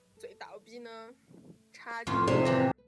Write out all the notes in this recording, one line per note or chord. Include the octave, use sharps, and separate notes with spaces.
F2 A2 F4
C3
E3 G4 A#5